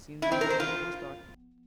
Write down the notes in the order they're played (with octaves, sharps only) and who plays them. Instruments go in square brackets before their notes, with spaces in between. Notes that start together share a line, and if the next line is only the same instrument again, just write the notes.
[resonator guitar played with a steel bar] E4
C4
A#4
C5
F4